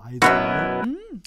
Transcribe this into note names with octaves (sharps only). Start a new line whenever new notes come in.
F#2 B2 B3 E4 F#4 A#4 B4